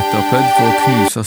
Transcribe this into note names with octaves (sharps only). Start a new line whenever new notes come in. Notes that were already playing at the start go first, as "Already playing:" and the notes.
Already playing: D4 G4 G5
G5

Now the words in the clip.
etter pløyd for å knuse